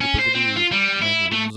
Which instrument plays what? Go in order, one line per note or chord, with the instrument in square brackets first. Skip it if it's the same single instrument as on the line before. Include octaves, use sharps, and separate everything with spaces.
[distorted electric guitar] C#4
C5
C4
F4
G3
E4
A3